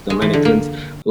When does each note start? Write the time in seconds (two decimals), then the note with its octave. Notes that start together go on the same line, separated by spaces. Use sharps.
0.10 G#3
0.22 E3
0.33 D3
0.45 A#3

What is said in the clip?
dominicans a